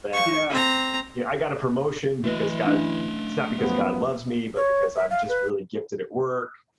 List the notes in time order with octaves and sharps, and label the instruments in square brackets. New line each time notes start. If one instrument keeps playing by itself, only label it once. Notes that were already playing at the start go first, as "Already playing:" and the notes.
[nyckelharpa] C#6
C4 A#5
[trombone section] E3 E4 [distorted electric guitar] A3 D#5 [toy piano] F#4 B4 E5
[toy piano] C#4 D4
[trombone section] F#2 F3 B3
[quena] C#5
E5
F5
B4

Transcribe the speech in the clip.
that Yeah. you know i got a promotion because god it's not because god loves me but because i'm just really gifted at work